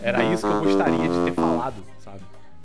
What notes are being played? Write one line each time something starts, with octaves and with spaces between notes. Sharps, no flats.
A#2
A2
G#2
G2
E2
E2
F2
E2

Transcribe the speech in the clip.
Era isso que eu gostaria de ter falado, sabe?